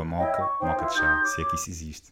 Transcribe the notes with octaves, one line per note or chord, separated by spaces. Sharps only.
E4 C#5 D#5 G5
C#6
D#4 C5 C#5 G5
E4 F4 B4
D#4 G4 C6 G6
C#5 D6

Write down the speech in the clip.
a moca, moca de chá, se é que isso existe.